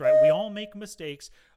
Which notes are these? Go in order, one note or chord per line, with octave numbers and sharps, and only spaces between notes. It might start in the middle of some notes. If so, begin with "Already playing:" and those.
D#5